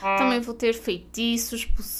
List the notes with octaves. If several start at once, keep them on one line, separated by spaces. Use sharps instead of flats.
G3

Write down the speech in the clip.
Também vou ter feitiços,